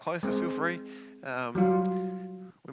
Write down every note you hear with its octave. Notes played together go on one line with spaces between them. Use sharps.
G#3 C4
F#3 G3 F4